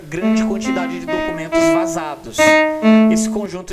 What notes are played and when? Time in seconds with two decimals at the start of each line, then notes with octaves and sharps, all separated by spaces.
0.22 A3
0.65 C4
1.09 D#4
1.52 E4
2.39 D#4
2.83 A3